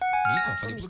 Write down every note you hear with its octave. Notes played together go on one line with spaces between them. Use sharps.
F#5
G#5
F6
A#6